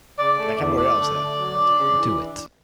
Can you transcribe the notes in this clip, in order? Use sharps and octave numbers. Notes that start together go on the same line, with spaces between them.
C#3 D5
A3
E2
A3 D5
D3
D3
F#3
D4
C#3
E3
D4